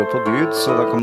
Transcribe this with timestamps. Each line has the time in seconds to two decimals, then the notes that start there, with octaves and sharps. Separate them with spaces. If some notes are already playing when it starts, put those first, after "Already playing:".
Already playing: A3 C5
0.25 A2 C#5
0.57 D5
0.68 E3 D#5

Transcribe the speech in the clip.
jo på Gud, så da kan